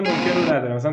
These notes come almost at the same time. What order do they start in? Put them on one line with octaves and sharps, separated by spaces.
G#4 A#3 D#4 C4 F4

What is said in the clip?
ممکن رو نداره. مثلا